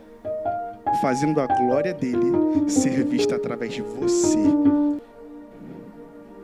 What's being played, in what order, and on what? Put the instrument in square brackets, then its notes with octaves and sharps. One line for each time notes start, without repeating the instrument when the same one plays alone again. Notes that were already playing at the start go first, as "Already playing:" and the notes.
[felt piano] D#5
F5
G#5
G5
D5
F4
D#4
D4
C4
D4
G#4
F4
D#4
D4
D4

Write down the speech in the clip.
fazendo a glória dele ser vista através de você.